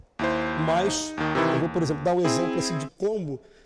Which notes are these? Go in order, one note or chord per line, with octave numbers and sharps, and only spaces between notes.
D#2 E4 C5
D#4
D#2 D#3
C3 D#3 E3 E4
D#2
C4 E4 G#4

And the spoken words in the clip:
Mas eu vou, por exemplo, dar um exemplo assim de como